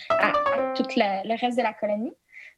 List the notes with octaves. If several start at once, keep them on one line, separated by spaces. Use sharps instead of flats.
E5
D4
D5
C#5
C4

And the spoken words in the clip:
à, à tout le reste de la colonie.